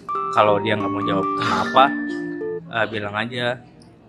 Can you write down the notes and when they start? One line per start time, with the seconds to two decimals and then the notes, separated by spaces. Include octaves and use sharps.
0.09 D6
0.15 G4 E6
0.37 A#5
0.48 G4
0.80 D4 C#6
1.02 D6
1.13 G4
1.23 D6
1.45 A#3 F6
1.66 A6
1.77 D4
1.87 A6
2.09 F4
2.41 A4